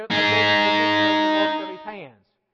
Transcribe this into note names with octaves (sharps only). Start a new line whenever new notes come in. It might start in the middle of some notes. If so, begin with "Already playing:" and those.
D#4 G#4